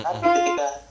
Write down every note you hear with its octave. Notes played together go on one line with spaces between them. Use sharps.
F4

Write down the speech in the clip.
tapi ketika